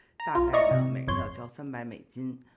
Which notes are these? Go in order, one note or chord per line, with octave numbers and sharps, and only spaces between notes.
A#5
B1 F4
E4 D5 D#5 A#5 C#6
C3
G1 F2 C#5 C6